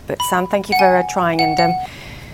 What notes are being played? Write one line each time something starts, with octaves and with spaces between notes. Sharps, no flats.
B5
F#5
G#5
F#5
F#5